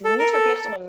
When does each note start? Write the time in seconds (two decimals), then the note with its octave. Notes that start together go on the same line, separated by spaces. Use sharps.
0.05 A4
0.19 A#4
0.33 A4